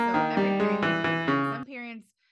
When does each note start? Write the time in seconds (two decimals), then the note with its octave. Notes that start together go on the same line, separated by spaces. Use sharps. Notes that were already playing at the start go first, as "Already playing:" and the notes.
Already playing: A#3
0.14 D#3
0.37 G3
0.60 G#3
0.83 E3
1.04 E3
1.28 C#3